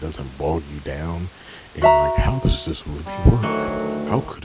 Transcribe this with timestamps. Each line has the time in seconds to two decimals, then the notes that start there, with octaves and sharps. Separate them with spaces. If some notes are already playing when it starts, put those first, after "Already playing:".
1.82 F#4 E5 A#5
3.06 G3
3.43 D2 A2 D#3 E3 F#3 A3 F#4